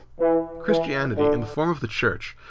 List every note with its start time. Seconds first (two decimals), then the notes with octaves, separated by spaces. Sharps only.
0.20 E3
0.68 E3
1.18 D3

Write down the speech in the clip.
Christianity, in the form of the Church,